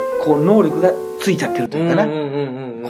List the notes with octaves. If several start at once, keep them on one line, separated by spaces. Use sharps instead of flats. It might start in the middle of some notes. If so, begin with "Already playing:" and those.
Already playing: C5
B4
A4
F#4
F4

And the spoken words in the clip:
こう、能力がついちゃってるというかな。